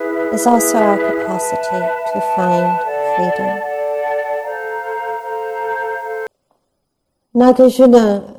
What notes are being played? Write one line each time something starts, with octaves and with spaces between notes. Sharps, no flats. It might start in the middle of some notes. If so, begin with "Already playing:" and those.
Already playing: E4 G#4 B4 E5
E4 G#4 B4 E5
B4 E5 A5
B4 E5 A5
A4 D5 F#5 A5
A4 D5 F#5 A5
A4 C5 F5 A#5
A4 C5 F5 A#5
A4 C5 F5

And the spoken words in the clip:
is also our capacity to find freedom. Nagarjuna